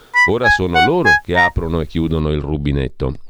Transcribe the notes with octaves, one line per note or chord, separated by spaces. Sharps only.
B5
G#5
F#5
G#5
A#5